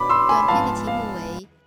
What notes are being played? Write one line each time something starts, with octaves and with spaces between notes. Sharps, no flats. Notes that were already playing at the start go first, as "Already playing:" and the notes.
Already playing: B2 B3 D4 B5 D6
C6 E6
G#5 B5
G#2 F3 B3 F5 A5
F5